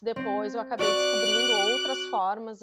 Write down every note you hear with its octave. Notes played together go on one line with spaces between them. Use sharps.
C4
F#4 D5 D6 F#6